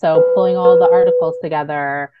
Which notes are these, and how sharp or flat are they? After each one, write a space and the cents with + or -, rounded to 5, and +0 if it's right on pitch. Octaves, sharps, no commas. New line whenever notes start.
B4 +20
B4 +10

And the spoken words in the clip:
So pulling all the articles together